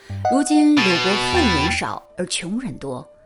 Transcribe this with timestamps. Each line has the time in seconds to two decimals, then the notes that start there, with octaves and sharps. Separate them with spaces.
0.10 G2
0.25 D#5 F#5
0.78 B2 A6
1.33 E2 G5 A6